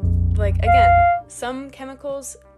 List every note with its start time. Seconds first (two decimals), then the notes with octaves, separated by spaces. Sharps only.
0.03 A#1 F2
0.67 F5